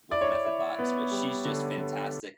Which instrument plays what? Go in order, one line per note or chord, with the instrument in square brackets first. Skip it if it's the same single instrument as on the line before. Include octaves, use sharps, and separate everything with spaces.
[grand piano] E4 [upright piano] D5
[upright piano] C#5
D5
[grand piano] E4
B3
G3
D3
D3